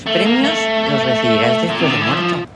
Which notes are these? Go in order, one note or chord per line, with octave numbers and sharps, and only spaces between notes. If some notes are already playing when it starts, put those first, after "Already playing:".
A3
A#3
A3
A#2
C3
D3
E3
F3